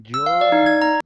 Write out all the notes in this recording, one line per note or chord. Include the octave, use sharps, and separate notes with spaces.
E6
F5
D5
D#4
G#6
A#5